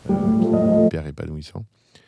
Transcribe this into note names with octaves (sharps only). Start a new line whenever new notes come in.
G3
A2
F3 A3
A2 D#5
F3 A3